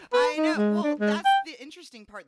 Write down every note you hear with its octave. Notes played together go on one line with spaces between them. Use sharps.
B4
D#4
G#3
D4
G#3
G5